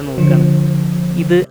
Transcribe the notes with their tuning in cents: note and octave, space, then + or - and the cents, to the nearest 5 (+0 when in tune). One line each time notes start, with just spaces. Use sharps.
D3 -20 F3 +0 C5 +40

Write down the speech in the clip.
നോക്കുകയാണ്. ഇത്